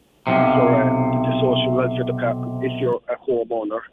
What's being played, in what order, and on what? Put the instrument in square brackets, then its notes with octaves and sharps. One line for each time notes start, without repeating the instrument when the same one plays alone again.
[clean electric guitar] B1 C3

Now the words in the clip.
for uh, the social welfare department if you're a homeowner.